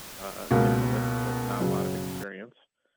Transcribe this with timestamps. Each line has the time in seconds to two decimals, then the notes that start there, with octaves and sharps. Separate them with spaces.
0.51 C#2 B2 A#3
1.59 F#2 C#3 F#3